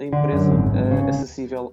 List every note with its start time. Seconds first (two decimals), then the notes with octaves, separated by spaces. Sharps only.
0.13 D3
0.32 F#2
0.51 G#1
0.72 G#1
0.91 C#3